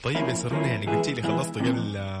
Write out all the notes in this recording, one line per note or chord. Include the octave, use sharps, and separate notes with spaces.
F3 A#3 C#4 E4
F3 A#3 C#4 E4
E3 G#3 B3 E4 G#4
E3 G#3 B3 E4 G#4
F2 C3 E3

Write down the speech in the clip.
طيب يا سرونا يعني قلتي لي خلصتوا قبل